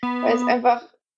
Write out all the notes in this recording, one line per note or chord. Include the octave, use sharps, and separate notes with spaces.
B3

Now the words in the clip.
weil es einfach